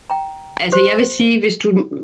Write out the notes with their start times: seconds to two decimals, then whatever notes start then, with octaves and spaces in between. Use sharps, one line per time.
0.10 G5 A#5
0.72 G4 C5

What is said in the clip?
altså jeg vil sige, hvis du,